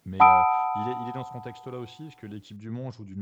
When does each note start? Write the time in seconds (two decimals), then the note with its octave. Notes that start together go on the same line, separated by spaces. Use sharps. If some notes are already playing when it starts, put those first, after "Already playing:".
0.20 F#5 A5 B5 D#6 E6 D7